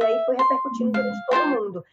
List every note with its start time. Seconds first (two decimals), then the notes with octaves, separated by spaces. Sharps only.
0.01 E5
0.39 C6
0.94 F5
1.31 F4 G4 C5 G5